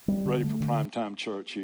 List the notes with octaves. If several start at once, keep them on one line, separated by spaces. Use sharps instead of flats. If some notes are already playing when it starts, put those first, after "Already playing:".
G3
D3
A3
D3